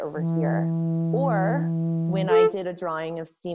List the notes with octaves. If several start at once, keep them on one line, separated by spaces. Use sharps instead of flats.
E3
A4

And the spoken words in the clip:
over here. Or when I did a drawing of C.